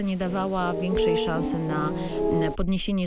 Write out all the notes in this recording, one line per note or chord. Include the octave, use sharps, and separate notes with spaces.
B2 D3
D#3 G4 G#4 A#4 D5 D#5
A#3 A4
D3 D#3 C4
E3 F#3
C3 G3 G#3 E4 G#4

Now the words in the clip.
nie dawała większej szansy na podniesienie